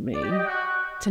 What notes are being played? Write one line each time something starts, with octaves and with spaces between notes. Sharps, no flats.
D5
G4
D#5
G5
F#4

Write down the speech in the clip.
me to